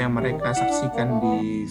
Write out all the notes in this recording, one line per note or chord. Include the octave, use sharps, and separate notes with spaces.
C3
D#3
D5
F#5
D4
A#3
A3
B3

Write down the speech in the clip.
yang mereka saksikan di